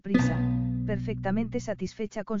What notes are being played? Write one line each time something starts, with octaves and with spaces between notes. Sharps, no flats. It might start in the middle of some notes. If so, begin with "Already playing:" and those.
B1 B3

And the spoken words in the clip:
prisa, perfectamente satisfecha con